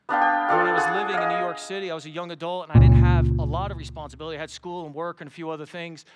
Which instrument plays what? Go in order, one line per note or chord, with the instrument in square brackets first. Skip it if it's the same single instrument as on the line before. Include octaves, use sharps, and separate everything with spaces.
[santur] B3 D4 F5 G5
G5
F4 A4 D5 F5
G#4 F#5
D#5 F5
[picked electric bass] C#2 A#2